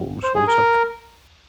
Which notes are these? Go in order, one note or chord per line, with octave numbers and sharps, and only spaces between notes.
C5
G#4
A#4